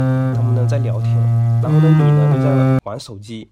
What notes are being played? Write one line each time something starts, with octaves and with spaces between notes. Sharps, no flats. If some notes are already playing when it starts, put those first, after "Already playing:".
Already playing: C3
A#2
A#2
D#3
D3
C3